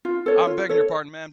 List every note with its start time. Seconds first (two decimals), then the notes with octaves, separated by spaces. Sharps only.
0.05 F4
0.26 A4 C#5
0.47 F4
0.69 A4 C#5